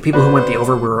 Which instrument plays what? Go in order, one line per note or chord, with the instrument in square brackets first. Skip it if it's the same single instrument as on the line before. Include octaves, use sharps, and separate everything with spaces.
[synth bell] B3 F#4 [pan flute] B4 [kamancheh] C5 [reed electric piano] D5 B5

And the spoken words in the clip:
people who went the over were